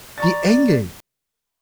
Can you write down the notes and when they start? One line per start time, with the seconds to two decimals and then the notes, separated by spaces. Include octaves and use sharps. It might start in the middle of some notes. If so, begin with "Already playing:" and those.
0.18 D5 A#5 C#6 A6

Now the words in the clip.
die Engel